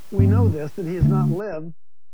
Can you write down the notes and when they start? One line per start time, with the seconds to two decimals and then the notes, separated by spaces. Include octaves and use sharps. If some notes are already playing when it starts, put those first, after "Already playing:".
0.19 G2 F3 A3 C4
1.01 D2 D3 A3 D4